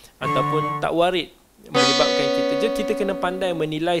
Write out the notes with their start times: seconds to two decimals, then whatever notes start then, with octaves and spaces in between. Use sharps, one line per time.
0.24 D3 C#6
1.75 B3 C#4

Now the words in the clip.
ataupun tak warid menyebabkan kita. Je kita kena pandai menilai